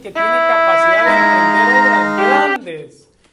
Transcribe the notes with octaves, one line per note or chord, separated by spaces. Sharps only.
E4
G#3 D#4 F5 A#5
G4